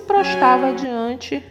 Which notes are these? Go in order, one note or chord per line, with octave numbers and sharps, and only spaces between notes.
F#3 C#4 G#5